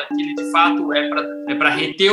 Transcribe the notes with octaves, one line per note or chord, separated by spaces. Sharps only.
D4
B4
D4
D5
B4
D4
F#4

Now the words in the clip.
aquele de fato é para é para reter